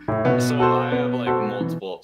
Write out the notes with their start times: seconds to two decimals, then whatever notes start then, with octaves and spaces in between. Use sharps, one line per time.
0.08 A2
0.25 B2 B3
0.59 F#4 A4 C5
0.92 B3
1.27 F#4 A4 C5
1.61 E3